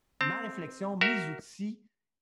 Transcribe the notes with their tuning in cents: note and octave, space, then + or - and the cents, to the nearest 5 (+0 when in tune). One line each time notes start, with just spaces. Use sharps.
C4 +0 A5 +40
F#4 +30 A#4 +0 E5 +15